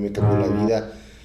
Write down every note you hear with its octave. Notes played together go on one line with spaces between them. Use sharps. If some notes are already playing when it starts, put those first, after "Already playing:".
G#2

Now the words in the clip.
me cambió la vida.